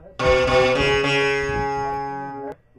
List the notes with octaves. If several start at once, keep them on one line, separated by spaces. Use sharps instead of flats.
B2
B2
C#3
C#3